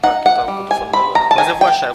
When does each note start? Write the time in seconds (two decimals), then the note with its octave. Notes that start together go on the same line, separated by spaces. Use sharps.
0.03 D#4 F#5
0.26 F#5
0.48 G3
0.71 G#5
0.93 C4 B5
1.15 A#5
1.31 A5
1.38 D#3 G#5
1.61 G5